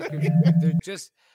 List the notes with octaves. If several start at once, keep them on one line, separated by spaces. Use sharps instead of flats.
D3
E3
F3